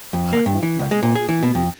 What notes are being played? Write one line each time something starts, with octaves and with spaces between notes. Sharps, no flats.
F2
A#3
G2
E3
C#2
G#3
A#2
G#4
E3
B2
F2